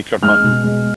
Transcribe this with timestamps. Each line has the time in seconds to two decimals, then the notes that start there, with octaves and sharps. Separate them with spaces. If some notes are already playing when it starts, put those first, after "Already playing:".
0.23 G#3 F6
0.44 B2
0.64 G#3